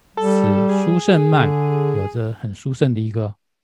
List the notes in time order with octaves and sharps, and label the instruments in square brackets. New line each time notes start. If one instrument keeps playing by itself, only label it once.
[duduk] G3 [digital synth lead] A4
[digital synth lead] G#4
[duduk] D3